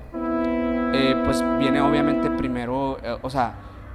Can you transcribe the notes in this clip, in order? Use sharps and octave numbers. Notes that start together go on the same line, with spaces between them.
B3 C4 E4